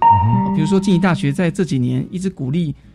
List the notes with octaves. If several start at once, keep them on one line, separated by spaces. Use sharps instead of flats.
A#5
G3